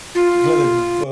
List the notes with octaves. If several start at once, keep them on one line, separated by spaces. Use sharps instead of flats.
F4